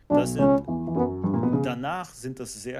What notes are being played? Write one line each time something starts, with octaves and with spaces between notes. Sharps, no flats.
B1 B2 D4
C#2 C#3 C#4
E2 E3
E3
F#2 F#3 B3
G2 G3
A#2 A#3
B2 B3
C#3